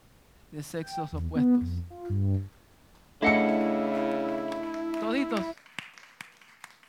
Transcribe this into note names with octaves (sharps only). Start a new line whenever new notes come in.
G5
E2
B3
F2
F4
G2
C#3 A3 D4 E4 D#5 F#5 C#7